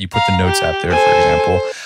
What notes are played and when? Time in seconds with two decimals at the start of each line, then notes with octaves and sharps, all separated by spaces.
0.14 F5 A#5
0.46 G4
0.90 A4 C5 G#5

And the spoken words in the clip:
You put the Notes app there, for example.